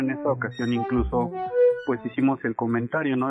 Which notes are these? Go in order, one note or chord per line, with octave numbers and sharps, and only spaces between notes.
D4
B2
A#6
G4
B1
F3
F#4
B4
F#6
A3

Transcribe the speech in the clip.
En esa ocasión incluso, pues hicimos el comentario, ¿no?